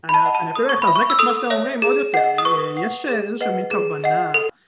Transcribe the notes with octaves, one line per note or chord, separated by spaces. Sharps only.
B5
A5
D#5 F#5
A5
A4 D#6
C#6
B5
E5
C#6
E6
A4 D#6
C#5 E5
G#4
D#5 F#5
D#6
B4 C#6
F#5
G#4
B4 D#5 F#5
G#4
D#5 F#5
A4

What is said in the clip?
אני, אני אפילו אחזק את מה שאתם אומרים עוד יותר. אה, יש איזושהי מין כוונה